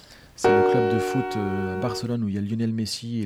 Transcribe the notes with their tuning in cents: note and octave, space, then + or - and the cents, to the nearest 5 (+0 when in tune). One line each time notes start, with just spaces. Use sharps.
D4 -20 F#4 +10 A#4 +0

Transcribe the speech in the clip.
c'est le club de foot euh, à Barcelone où il y a Lionel Messi et